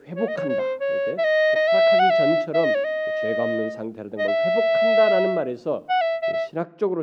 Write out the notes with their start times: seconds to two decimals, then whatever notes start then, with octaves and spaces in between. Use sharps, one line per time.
0.15 C#5
0.28 D#5
0.37 C#5
0.49 C#5
0.59 C5
0.81 C#5
1.18 E5
1.24 D#5
1.55 D#5
1.67 E5
1.99 F#5
2.10 E5
2.54 E5
2.64 D#5
2.75 C#5
2.84 D#5
4.19 D#5
4.28 E5
5.89 F#5
6.01 E5
6.22 E5
6.33 E5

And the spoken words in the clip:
회복한다 할때그 타락하기 전처럼 죄가 없는 상태라든가 뭐 회복한다라는 말에서 신학적으로